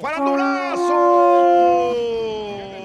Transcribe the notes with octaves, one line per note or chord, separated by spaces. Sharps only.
C#4
F4